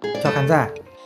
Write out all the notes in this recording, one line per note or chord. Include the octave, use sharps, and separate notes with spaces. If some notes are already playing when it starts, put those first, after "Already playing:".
G#4
D5
A3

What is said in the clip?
cho khán giả.